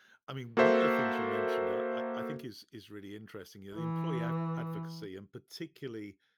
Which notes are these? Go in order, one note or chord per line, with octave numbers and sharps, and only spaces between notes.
A#3 F#4 A4 C5 E5
E3